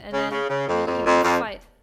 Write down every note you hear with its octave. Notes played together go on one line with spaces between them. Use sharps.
C#3
C#3
C#3
F2
F2
F2
F2